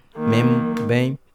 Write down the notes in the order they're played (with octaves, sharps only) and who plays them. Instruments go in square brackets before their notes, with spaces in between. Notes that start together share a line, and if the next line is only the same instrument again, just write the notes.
[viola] D#3 A#3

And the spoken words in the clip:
Mesmo bem